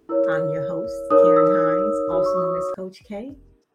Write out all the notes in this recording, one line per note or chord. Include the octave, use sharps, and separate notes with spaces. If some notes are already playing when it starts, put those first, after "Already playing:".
E4 A#4 C#5 E6
D#4 A#4 C#5 D#6
E6
F#4 C#5 E6
C#6
D#6